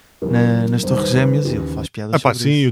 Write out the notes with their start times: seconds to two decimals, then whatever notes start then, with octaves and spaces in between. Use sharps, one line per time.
0.22 F#2 C#3 E3 A#4
0.83 G2 D#3 C5
0.98 B4
1.13 B4
1.45 D#2 C#3 E3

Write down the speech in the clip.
na- nas Torres Gêmeas e ele faz piadas Ah, pá, sim, isso.